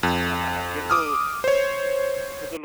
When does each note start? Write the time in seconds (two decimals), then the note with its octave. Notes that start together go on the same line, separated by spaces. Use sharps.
0.03 F2
0.90 D6 D#6 F6
1.44 C5 C#5